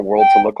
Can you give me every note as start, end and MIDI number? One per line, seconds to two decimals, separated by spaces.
0.18 0.39 79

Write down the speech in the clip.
world to look